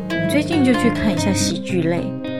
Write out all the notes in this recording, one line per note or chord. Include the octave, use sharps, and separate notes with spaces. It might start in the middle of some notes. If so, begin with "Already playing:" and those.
Already playing: G#2 F#3
E4
D4
F#4
D4 F4
E4
G2 D#4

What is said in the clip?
你最近就去看一下喜剧类。